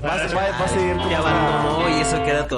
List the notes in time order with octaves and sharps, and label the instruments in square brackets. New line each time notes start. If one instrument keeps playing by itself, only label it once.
[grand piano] F2
[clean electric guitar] E4 G4
[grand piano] A2 D3 D6
[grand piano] C3 B6 [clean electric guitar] A4 F5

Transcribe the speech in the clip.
Va, a- va- va a seguir como Te esta- abandonó y eso que era tu